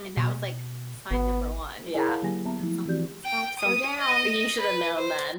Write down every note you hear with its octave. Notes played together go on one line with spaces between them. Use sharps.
B2
G#1 B3
E4 G#4 A#4 C#5 F#5 G#5
F5 F#5 A5 B5
D3 F#3 A#3 G4 G#5 A#6
B3 E5 A5 A#5
F3 A3 E4
E3 C4 F#4 G4 D5 G6
G5
D#6
D#5
B4
C5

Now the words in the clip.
And that Mhm. was like sign number one. Yeah. That something was about to Something- go down. You should have known then.